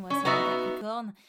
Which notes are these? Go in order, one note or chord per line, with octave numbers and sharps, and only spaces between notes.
C#4
B3 D#4 F#4 E5